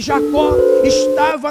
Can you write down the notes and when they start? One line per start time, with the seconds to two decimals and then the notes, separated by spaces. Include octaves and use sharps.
0.09 D4 A4
0.36 F#4
0.42 B4
0.58 A4 C5
0.81 D4
1.02 D4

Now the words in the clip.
Jacó estava